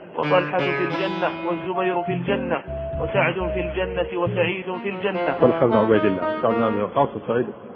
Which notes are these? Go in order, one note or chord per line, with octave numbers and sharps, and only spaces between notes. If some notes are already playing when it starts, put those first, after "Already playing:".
D3
C#3
E3 E4
F5
C3 F3
D2 A#3 C#4 C5
C#2 E5
E1 C#2
C#3 B3
C2 D#5
A#4
A#2 F#3 G3 G#4
A#3
F#3
F3
E3
A3
D#4
D#4
A#3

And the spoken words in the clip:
وطلحة في الجنة والزبير في الجنة وسعد في الجنة وسعيد في الجنة. طلحة بن عبيد الله سعد بن أبي وقاص وسعيد